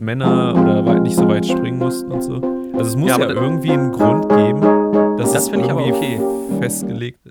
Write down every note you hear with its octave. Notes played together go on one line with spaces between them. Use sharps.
F3 G#3 C4 F4
F3 G#3 C4 F4
F3 G#3 C4 F4
F3 G#3 C4 F4
C4 F4 C5
C4 F4 C5
C4 F4 C5
C4 F4 C5
C4 F4 C5
C4 F4 C5
C4 F4 C5
C4 F4 C5
G#3 D#4 G#4 C#5
G#3 D#4 G#4 C#5
G#3 D#4 G#4 C#5
G#3 D#4 G#4 C#5
A#3 C#4 G4
A#3 C#4 G4
A#3 C#4 G4
A#3 C#4 G4
D#3 G3 A#3 C#4
G3 A#3 C#4